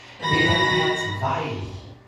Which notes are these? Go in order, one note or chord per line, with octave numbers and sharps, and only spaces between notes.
D#3 F#3 F#4 B5 A#6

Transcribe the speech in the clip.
wird dein Herz weich,